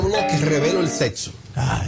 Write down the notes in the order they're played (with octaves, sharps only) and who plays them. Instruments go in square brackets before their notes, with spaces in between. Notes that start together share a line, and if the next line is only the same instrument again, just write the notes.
[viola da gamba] G2 D4 G#4 [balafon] C#5 G5 [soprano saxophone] E5
[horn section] F#2 A#3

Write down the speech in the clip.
bloque, revelo el sexo.